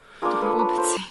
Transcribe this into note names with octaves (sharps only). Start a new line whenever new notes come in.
A#3 D4 F4 G#4 A#4
A4 B4
B4 C#5
A#4 C5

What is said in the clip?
такой опции.